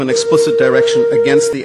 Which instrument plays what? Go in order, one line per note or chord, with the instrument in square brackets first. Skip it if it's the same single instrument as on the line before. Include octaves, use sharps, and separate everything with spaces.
[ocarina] A#4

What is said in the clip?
an explicit direction against the